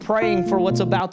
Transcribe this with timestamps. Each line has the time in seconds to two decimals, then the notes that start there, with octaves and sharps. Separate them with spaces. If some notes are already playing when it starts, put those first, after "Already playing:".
0.22 C2 F4
0.46 A3
0.70 B2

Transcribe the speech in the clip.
praying for what's about